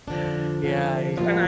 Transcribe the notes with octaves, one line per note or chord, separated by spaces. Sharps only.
F2 D3 F3 D4
F2 D3 F3
A2 F3 G3 A#3 F4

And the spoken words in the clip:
Iya, itu iya, kan iya,